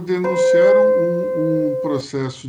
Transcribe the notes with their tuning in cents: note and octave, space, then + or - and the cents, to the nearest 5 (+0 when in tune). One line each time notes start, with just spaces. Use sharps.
C5 -20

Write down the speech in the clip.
denunciar um, um processo